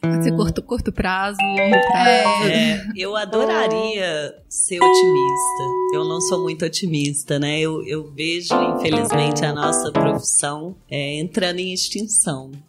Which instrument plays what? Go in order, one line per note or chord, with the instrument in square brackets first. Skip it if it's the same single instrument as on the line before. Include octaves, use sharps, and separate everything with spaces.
[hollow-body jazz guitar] E3
[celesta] G5 E7 F7
D5 C7 D7
B4 G5 A5 A6 F7
F#5 A#5
B4 F#5 G#6
A#5 C#6
[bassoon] A3
[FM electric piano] F#4 B5
[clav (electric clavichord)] A3 B3 C4 D4 F4
G#2 A#3
D3 A#3 G#4
B3 E4 G4
C#3 E3 G#3 D4 E4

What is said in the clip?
Pode ser curto, curto prazo, longo prazo. É, eu adoraria ser otimista. Eu não sou muito otimista, né? Eu, eu vejo, infelizmente, a nossa profissão é, entrando em extinção.